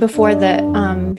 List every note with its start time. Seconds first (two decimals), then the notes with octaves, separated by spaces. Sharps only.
0.15 G2 D4
0.70 F2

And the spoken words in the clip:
before that um,